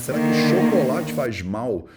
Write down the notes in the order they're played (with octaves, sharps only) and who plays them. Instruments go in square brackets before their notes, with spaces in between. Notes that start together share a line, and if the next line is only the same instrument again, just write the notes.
[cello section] D3 D#3 A#3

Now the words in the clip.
Será que chocolate faz mal?